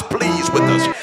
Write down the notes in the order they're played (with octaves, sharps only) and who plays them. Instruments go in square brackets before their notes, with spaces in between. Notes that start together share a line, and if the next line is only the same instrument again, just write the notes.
[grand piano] F2 [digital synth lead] E4
[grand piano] C3 E3 G3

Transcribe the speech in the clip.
pleased with us.